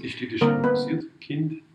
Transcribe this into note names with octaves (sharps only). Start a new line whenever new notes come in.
D3 G3 A#3 C4 A#4
B3 B4